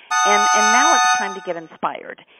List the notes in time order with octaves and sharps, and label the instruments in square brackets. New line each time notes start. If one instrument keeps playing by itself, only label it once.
[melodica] F#5 A5 D#6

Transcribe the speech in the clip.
and and now it's time to get inspired.